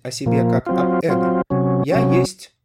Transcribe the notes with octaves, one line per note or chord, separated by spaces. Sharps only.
A#2 F3 A#3
F#3 C4 F4
F#3 C4 F4
C3 F#3 C#4
C3 F#3 C#4